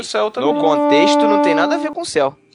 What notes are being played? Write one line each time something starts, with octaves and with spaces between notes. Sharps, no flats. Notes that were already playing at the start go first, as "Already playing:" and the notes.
D4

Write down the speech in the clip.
o céu também. No contexto não tem nada a ver com o céu.